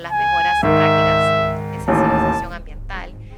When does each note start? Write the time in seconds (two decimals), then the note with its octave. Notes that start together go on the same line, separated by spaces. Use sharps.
0.12 G#5
0.63 G#2 D#3 E5
1.88 A1 D#2 A5